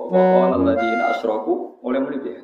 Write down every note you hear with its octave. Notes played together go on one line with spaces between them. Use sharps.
F#3
F#2
F5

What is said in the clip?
Wa qala alladziina asyraku oleh muni piye?